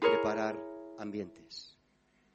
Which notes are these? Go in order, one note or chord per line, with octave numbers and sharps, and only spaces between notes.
E4 G#4 A#4 C#5